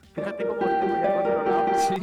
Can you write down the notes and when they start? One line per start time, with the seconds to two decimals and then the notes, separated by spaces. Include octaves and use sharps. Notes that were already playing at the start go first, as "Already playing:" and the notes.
0.18 D5
0.40 A#4
0.61 G4
0.82 G4
1.04 D5
1.25 A#4
1.46 G4
1.67 G4